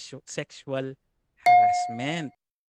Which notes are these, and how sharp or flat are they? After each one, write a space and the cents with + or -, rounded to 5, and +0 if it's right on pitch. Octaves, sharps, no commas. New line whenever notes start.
F5 +40